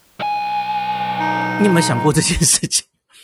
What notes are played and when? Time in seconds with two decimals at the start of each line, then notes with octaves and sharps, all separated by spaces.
0.20 B1 G#5
1.20 D#4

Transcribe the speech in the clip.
你有没有想过这件事情？